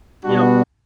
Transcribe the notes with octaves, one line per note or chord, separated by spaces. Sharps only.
B2 G3 B3 D4 F#4